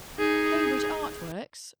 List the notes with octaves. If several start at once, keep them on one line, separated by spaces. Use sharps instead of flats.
D#4 G#4